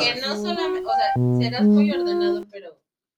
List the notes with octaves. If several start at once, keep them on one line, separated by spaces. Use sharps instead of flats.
G#3
F#4
G5
B2
G#3
F4